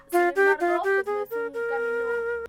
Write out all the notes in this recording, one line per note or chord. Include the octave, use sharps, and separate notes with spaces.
F4
G4
F4
G4
G#4
A#4
A#4